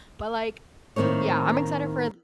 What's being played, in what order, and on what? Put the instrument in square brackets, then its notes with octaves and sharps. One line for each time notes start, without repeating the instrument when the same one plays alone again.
[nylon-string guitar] A2 D#3 F#3 A#3 C4 C#5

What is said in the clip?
But like yeah, I'm excited for